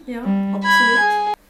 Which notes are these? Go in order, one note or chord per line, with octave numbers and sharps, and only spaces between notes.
G3
B5 G#6
G#4